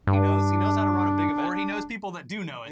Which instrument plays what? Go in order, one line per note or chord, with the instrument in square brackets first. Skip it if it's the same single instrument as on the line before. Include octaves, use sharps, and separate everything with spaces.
[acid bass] G2 [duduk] D4